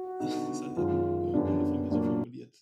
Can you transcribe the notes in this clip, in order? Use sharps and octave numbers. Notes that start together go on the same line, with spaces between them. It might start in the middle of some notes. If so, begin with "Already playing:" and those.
Already playing: F#4
D3 G3 B3 D#4 G4
F#2 D#3 G#3 F4
F#2 D3 G3 B3 D4
A#2 F#3 A#3 D4